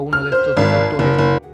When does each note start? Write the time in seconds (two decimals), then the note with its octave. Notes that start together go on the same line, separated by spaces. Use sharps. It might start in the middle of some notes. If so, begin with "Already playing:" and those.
0.13 F6
0.32 C5
0.57 G#1
0.99 F#1
1.19 F#1